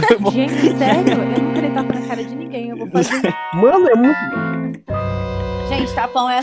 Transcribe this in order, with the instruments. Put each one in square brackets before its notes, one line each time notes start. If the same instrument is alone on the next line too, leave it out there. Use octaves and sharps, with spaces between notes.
[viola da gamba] C3 A#3
[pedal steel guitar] F#4 C#5 D#5 [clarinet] A#5
[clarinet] F#3 [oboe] F5 [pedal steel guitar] A5 B5
[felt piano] E3 A3 C#4 [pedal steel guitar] C4 [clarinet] F#4
[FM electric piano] G1 C2 F#2 [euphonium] F#3 [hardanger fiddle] B4 C5 [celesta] D#5 D#6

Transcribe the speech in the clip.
Foi bom. Gente, sério? Eu nunca dei tapa na cara de ninguém. Eu vou fazer. Mano, é muito. Gente, tapão é